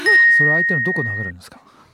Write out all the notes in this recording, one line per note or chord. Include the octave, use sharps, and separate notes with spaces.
A#6